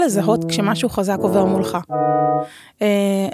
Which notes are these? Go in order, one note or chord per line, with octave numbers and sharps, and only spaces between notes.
E3
F#2 A2 D3
D3 D#3 B4 D#5 F#5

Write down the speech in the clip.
לזהות כשמשהו חזק עובר מולך. אה,